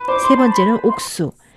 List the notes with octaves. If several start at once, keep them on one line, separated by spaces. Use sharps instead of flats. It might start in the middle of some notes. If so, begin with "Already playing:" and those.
Already playing: B4
C5 D6
C6
A5
B5
C6